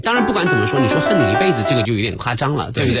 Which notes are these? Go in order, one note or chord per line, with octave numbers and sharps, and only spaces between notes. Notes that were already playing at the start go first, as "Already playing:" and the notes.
F#2 D3 F#3 G4
F#4
C4
D4
E4
F#4
G4
E4